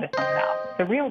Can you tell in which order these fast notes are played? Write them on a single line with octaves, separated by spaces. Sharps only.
C5 D#5 G5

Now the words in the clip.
to someone else. The real